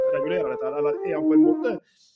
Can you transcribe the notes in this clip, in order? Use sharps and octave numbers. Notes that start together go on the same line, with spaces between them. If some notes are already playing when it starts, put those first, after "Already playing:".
Already playing: C5
A4
F4
G4
D#4
D#4
F4
D#4
F4